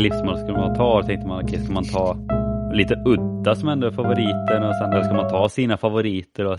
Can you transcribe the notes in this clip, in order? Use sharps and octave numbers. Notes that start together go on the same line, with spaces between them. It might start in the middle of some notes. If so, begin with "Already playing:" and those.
Already playing: C2 A#2 G#3 G#4
E5
C2 A#2 G#3 F5
C2 A#2 G#3
C2 A#2 G#3 E5
G#2 G3
G#2 G3 F5
E5
E5
F5
G#2 G3 E5
C#5